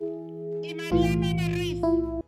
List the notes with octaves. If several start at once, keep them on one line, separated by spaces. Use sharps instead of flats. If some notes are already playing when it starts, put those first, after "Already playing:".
Already playing: E3 E4 G#4
B1 A2 E3 F4
E4